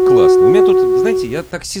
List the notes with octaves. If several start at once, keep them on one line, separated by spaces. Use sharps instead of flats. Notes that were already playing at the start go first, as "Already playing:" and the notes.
Already playing: F#4